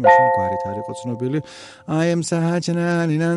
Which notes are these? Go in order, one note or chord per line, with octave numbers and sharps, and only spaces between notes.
C5 F5 A5 A#6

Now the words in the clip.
მაშინ გვარით არ იყო ცნობილი I am such an